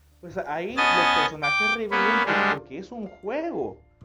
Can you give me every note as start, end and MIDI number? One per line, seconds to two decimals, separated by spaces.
0.77 1.26 59
0.77 1.26 61
0.77 1.26 75
0.77 1.26 80
0.77 1.26 81
0.77 1.26 93
1.43 1.74 79
1.43 1.74 86
1.91 2.23 58
1.91 2.23 59
1.91 2.23 61
1.91 2.23 71
2.26 2.52 38
2.26 2.52 55
2.26 2.52 56
2.26 2.52 62